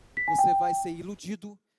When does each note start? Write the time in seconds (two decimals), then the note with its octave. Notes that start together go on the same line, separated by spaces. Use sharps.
0.17 B6
0.28 G#5
0.39 G5